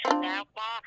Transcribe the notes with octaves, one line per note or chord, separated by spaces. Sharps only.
C4 D4 F4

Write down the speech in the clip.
แล้วก็